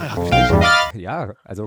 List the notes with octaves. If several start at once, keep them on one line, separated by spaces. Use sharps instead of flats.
F2
B1 F5 G5
E2 G2 G3
D#5 F5 B5 D6 F6 A6